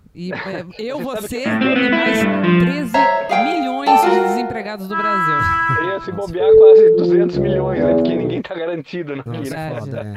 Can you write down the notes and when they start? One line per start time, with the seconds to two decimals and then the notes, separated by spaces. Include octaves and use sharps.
1.46 A2
1.61 C4
1.76 B3
1.92 E4
2.06 A3
2.21 G2
2.44 F3
2.94 C5 C#5 E5 A#5
3.29 G#4 F5 G5
3.86 A4 D5 G5 A5
4.02 F4 F#4 A#4
4.92 E4
6.40 A4
6.94 F3
7.33 C#2
7.76 E2
8.07 B1